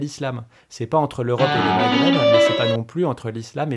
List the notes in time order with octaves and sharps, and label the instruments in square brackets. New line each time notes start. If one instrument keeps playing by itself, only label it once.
[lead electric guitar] D3
F#2
B3
C#4
D5
E4
C#5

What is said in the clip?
l'islam. C'est pas entre l'Europe et le Maghreb, mais c'est pas non plus entre l'islam et